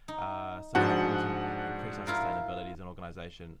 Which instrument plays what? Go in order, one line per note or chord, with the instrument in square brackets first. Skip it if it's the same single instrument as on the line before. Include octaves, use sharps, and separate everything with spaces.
[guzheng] D#4
[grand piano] G#2 F3 [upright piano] D4 F#4 [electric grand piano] F#5 [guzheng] B5
[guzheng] E4 F4 A#4